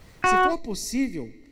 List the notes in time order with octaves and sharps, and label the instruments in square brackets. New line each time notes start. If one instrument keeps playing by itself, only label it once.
[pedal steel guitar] F#4